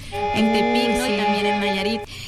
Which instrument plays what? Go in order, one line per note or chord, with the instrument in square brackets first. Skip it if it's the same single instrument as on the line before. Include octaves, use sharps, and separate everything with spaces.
[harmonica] G#4 D5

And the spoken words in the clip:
en Uy, Tepic, ¿no? sí. Y también en Nayarit.